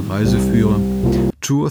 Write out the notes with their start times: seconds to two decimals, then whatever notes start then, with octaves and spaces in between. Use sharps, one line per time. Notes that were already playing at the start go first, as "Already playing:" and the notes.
Already playing: D#3 G3
0.24 C2 C3 G3
1.03 C2 C3 G3 A#3 F4